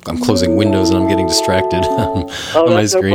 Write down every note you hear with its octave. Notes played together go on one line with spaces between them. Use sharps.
B3
A4 C#5
E4
A4 E5 A5
E4
A4 E5 A5
F#4
A4 E5 A5
F#4
A4 E5 A5
C#4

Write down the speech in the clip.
I'm closing windows and I'm getting distracted on Oh, my that's no screen.